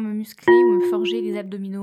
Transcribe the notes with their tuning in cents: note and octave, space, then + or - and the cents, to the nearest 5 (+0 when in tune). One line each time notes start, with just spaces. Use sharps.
F4 +25